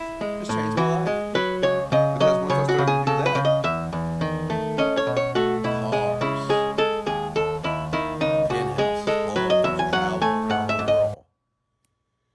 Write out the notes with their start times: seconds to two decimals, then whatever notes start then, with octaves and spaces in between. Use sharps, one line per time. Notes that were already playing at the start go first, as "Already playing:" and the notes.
Already playing: E4
0.21 G#3
0.49 A2
0.77 E3 F#4
1.07 G#3
1.35 F#3 B4
1.63 C#2 C#5
1.92 C#3 D#5
2.20 F#3 D#5
2.50 C#3 C#5
2.69 F#4
2.78 C#3
2.87 G#4
3.07 C#3 A4
3.26 B4
3.35 C#3
3.45 D#5
3.64 E2 E5
3.93 E2
4.21 D#3
4.50 A3
4.78 C#4 D#5
4.97 C#5
5.07 B2
5.17 C#5
5.35 A3 F#4
5.64 B2 E4
5.92 G#3 G#4
6.21 C#3 E4
6.49 G#3 G#4
6.78 G#3 A4
7.06 D#2 G#4
7.36 D#2 A4
7.64 D#2 E4
7.93 D#3 E4
8.21 C#2 D#4
8.50 C#2 F#4
8.78 G#3 G#4
9.07 G#3 A4
9.36 F#3 B4
9.50 D#5
9.64 E2 E5
9.79 G#5
9.93 F#3 F#5
10.21 A3 G#5
10.50 G#2 F#5
10.69 E5
10.79 G#2
10.88 D#5